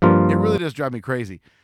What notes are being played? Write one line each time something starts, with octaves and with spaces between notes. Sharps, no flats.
G2 F3 A#3 F4